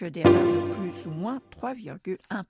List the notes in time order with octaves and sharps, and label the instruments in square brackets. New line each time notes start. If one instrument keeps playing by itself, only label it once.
[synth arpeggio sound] G2 F4 G4